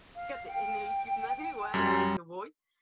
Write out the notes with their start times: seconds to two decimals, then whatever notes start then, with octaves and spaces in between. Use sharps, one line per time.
0.15 F5
0.48 G5
1.74 F#2 G3